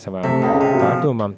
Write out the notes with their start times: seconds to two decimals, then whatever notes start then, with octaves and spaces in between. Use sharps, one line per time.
0.23 C3 A3
0.42 C#2
0.49 C#3
0.61 C3
0.73 B2
0.80 F3